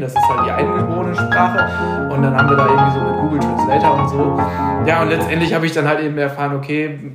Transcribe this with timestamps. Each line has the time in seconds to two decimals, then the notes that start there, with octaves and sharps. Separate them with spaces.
0.16 G#5
0.23 A#5
0.30 C#6
0.38 F2 D#6
0.58 F3 G#3
0.78 A#2
0.98 G#3
1.18 A#2 F6
1.32 G#6
1.38 A#3
1.58 F2 F6
1.78 F3 G#3
1.98 C#3
2.18 A#3
2.38 A#2 F6
2.48 D#6
2.58 G#3 C#6
2.69 A#5
2.78 F2 G#5
2.99 F3 G#3
3.18 F2
3.39 F3 A#3
3.58 G#2 A#5
3.71 G#5
3.78 G#3
3.84 A#5
3.98 F2 C#6
4.19 C#3 F3
4.38 F2
4.59 C#3 G#3
4.79 A#2
4.99 G#3
5.19 F2